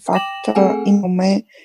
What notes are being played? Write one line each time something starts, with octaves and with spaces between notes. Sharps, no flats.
G5 D6 A#6 E7 F#7
A3 C4 G#4 A4 F#5 G#5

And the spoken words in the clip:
факт имаме